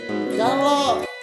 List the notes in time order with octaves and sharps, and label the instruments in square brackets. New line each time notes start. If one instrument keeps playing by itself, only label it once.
[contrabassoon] G#2 [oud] B3 [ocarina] F#4
[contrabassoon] B2 [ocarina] C#4
[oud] C#3 F#3 D5
[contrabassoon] D2 [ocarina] C5 [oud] D5
[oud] F2 G3 A4 [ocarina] F#4